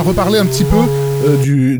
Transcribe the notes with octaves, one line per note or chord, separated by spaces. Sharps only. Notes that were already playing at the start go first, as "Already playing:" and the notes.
Already playing: A#2
A#2
C3
C#3
E3
C#3